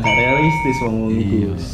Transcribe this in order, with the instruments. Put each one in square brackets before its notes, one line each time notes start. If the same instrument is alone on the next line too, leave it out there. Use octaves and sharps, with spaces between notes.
[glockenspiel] A#5 C#7 D7 F#7